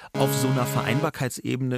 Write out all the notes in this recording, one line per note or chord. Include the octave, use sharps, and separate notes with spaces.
C#3 G#3